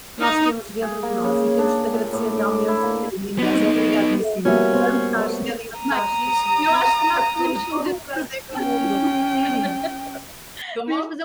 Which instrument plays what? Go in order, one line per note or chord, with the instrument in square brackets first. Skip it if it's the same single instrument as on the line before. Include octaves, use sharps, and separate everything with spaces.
[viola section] D#4
[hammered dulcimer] G#4
A#3
C#3
D4
A#2
A2
D5
E4
A#3
[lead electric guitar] B3 D#4
[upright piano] G3 F#4 E5 [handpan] A#3 B3 [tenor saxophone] C#4
[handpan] B3 C5 C#5
[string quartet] A#5 D#6
[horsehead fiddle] C#4 G5